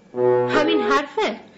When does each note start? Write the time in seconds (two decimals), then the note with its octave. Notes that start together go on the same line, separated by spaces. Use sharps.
0.15 B2
0.54 G#4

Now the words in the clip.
همین حرفه.